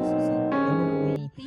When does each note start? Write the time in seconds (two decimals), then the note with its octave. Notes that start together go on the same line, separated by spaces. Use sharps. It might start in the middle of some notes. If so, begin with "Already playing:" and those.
Already playing: B2 F#3 A#3 C4 D#4
0.52 G2 D#3 G#3 C4 C#4